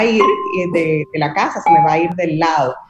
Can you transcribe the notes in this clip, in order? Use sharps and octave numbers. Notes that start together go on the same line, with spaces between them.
G4 C6
G#5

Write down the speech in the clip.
a ir de, de la casa, se me va a ir del lado.